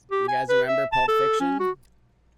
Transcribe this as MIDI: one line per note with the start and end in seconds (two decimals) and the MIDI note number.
0.11 0.24 67
0.28 0.42 80
0.49 0.62 71
0.68 0.85 76
0.92 1.05 81
1.08 1.40 69
1.40 1.56 61
1.60 1.70 66